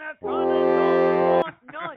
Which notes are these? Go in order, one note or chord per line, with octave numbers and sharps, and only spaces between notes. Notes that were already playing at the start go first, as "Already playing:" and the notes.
F2 F3 C4 G4